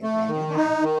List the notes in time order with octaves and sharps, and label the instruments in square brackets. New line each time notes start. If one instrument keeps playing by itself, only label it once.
[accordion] A3
D#3
D#4
D#3